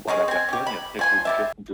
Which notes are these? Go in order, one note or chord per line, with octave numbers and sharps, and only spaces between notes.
G#3 C#4 G#4
C4 G#5
C#4 G4
B5
F3 G#5 C6
G3 D5 E5